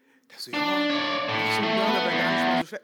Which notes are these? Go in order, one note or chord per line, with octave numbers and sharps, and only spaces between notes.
D4
C#5 D5
A2
A3
B3 B4
E2